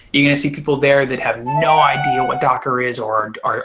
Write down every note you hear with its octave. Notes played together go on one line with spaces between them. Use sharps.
A5
E5
G5
F#5